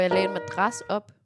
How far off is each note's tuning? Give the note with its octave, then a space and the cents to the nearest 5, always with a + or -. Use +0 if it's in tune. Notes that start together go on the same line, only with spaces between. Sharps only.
D#4 -5 A#4 +30 D5 +0